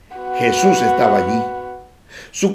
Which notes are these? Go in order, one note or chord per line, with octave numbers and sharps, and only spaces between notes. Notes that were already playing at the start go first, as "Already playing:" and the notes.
B3 F#4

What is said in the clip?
Jesús estaba allí. Su